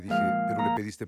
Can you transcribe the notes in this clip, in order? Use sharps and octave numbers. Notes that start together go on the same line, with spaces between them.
A#2 F3 G#3 F5
A#2 F3 A#5